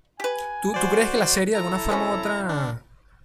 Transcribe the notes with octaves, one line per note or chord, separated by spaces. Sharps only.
G4 B4 G#5
F#4 C5 D5
E4 A4 A#5
C4 C#4 F#4
D4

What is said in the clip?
¿Tú, ¿Tú crees que la serie de alguna forma u otra,